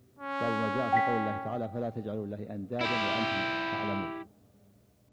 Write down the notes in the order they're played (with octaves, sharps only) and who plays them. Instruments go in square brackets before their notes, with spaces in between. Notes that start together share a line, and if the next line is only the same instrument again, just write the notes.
[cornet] C#4
[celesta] G5 B6
[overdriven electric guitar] E4 G4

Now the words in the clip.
باب ما جاء في قول الله تعالى فلا تجعلوا الله أندادا وأنتم تعلمون.